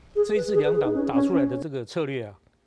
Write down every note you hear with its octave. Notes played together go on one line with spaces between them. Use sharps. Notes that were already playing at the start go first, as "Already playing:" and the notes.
G#4
B4
G#4
B4
G#4
D#4
C#4
C#4
C#4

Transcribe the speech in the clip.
这一次两党打出来的这个策略啊，